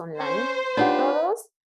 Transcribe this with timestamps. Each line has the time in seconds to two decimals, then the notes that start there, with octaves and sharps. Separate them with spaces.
0.20 C#4 C5
0.77 D4 D#4 F4 G4 B4 C#5 F#5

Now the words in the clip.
online, todos